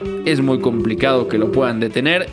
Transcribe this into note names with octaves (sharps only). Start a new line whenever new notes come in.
G3 G4
D4
F4
G3
G4
G3
C4 F4
F3
A#4
C4 G4
F3
F4
G3 G4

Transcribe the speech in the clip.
es muy complicado que lo puedan detener.